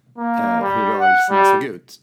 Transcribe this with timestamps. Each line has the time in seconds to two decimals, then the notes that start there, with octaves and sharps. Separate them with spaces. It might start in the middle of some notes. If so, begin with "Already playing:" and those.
0.18 A#3
0.61 G3
1.00 F#5
1.30 G3